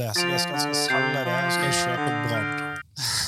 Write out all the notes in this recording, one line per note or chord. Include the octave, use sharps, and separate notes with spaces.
F3 A6 D7 F7
D3
C3 G6 C7 F7
F3
D#6 G6 A#6
D3
F6 A#6 D7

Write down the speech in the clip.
det. Så de skal, skal selge det og skal kjøpe Brann.